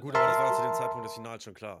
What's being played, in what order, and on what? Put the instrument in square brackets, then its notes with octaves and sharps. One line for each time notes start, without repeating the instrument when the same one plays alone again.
[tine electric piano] A#4 E5 A5 C6